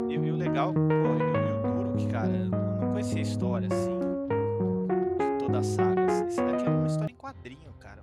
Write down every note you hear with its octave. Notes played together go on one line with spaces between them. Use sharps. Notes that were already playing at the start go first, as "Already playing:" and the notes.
Already playing: A#3 F#4
D#3
D#4
D#3
A#4
A#3 B4
B4
G#2 C#5
B3
G#2
F#3
G#2 D#5
B3
G#2
F#3
F4 C#5
C#4
G#2 A#4
F#3
F4 F#4
C#4 G#4
G#2 F#4
F#3 F#4
F#4
F4 G#4
B3 C#5
D#5
D#3 D#5